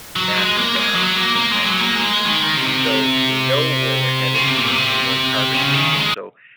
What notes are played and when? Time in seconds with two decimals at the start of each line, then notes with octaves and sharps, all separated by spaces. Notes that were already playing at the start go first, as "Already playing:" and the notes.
0.16 F#3
0.36 G#3
0.57 A#3
0.76 G#3
0.95 F#3
1.16 A#3
1.36 A#3
1.51 G#3
1.66 F#3
1.80 A#3
1.96 G#3
2.25 D#3
2.55 C3
4.35 C#3
4.46 C3
4.58 A#2
4.68 C3
5.54 C#3
5.74 D#3
5.94 G#3